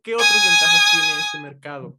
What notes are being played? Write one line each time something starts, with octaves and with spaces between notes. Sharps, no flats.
G#5 D#6